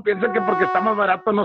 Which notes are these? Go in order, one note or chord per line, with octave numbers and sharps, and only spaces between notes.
F#4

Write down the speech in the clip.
piensa que porque está más barato no